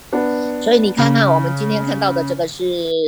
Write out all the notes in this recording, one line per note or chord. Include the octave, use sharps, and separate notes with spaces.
B3 D4
C#3